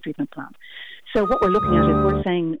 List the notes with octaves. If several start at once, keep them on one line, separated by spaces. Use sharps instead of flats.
D#6
D2 G3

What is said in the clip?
treatment plan. So what we're looking at is we're saying